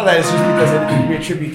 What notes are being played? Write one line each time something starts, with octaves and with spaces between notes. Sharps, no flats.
G#3 F4 D#5 G#5 A#5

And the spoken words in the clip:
of that is just because it, we attribute